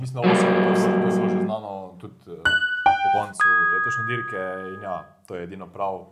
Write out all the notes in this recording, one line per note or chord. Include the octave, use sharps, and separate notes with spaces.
F#3 G3 A#3
F#6
G5
D#6 G#6